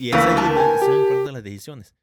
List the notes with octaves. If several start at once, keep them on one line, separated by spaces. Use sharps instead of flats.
D2 C#3 E3 A#3 B4
A#4 A5
G5 G#5
G4